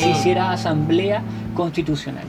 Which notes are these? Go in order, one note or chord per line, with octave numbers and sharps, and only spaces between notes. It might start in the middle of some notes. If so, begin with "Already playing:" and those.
A2 F#3 G5